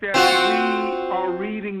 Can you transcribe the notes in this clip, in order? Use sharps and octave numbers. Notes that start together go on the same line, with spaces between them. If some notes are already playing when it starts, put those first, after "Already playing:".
C4 F4 F#4